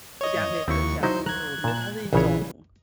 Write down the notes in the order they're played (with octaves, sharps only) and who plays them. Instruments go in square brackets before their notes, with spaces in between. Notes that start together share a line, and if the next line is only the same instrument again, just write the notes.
[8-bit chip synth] C#5 D#5
[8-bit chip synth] D#2 C#6 [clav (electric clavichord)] C4 E4
[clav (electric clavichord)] F#3 D#4 E4 [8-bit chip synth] C5
[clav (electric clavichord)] A#5 [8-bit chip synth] F#6 G#6
[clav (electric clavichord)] A#2 A5
[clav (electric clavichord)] A#1 C#3 C#5 [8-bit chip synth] E3